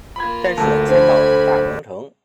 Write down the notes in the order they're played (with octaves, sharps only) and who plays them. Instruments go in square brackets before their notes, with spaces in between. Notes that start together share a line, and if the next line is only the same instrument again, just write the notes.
[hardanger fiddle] A#3 F4 [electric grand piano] B5 G#6
[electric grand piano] D2 [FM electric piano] A4
[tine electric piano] D4 C5 [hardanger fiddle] G#5 B5